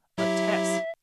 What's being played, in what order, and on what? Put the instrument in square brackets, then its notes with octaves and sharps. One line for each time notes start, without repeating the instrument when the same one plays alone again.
[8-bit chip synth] F#3 E4 G4 [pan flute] E5